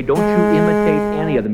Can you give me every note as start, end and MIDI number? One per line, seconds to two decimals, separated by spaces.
0.16 1.36 56